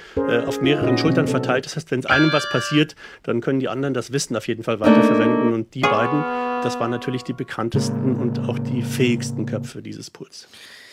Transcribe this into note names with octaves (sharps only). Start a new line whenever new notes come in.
C#4 G#4 A#4 C5
G#4
D#4 F4
A#2 C#4 F#4 B4 D#5
C3 F#3 C4
B3 A4
D5 F6 G6 G#6
A3 A#3 D4 D#4
B3 G#4 F5 C6 C#6
A2 C#3 G#3 A#3